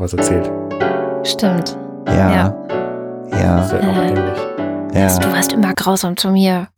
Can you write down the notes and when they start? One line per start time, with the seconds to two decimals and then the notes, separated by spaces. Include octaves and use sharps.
0.18 G2 E3 G3 A4 C#5
0.71 C#5
0.80 C#3 F#3 A3 C#4 G4 B4
1.43 C#3 G3 B3 D4
2.06 D3 G3 C#4 E4 G4
2.69 B2 F#3 A3 D4 A4 C#5
3.32 G2 E3 A3 D4 G4 B4
3.57 E4
3.69 F#4
3.82 G4
3.95 D3 F#3 B3 D4 F#4 A4
4.16 G4 B4
4.27 D5
4.37 A4 C#5
4.57 G2 E3 A3 D4
5.20 C#3 F#3 C#4 B4 D5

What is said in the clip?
was erzählt. Stimmt. Ja. Ja. ja. Das ist ja auch ähnlich. Ja. Also, du warst immer grausam zu mir.